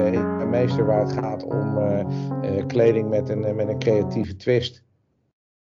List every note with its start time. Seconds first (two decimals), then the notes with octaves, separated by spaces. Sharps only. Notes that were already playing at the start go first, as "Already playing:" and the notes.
Already playing: F#2
0.16 G#3
0.43 F#2
0.70 C#3
0.96 F#4
1.24 C#4
1.51 C#3
1.77 F#3
2.04 C#3
2.31 C4
2.57 C#3
2.84 G#3
3.11 C3
3.37 A3
3.64 C3
3.90 F#3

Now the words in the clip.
meester waar het gaat om kleding met een, met een creatieve twist.